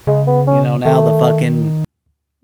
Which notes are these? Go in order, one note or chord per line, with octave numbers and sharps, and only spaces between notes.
C#3 G#3
B3
C#4
D#3 A3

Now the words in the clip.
You know, now the fucking.